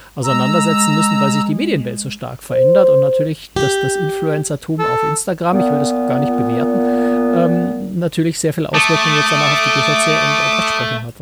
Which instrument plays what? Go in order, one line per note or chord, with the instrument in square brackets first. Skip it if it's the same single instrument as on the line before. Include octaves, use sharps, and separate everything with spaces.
[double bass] G#3 [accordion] A#5 E6
[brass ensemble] C5
[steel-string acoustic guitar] G4
[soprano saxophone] A4
[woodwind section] A#2 B3
[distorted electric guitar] A3 [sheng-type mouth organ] A5 D6 D#6